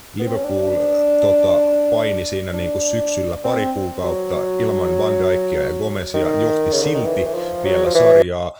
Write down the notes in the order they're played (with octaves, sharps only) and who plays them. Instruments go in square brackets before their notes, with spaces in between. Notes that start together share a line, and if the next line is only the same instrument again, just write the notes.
[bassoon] B3
C4
C#4
D4
D4
C4
F#3
D#3
C#3
D3
D#3
E3
E3
F3
F#3
F3
E3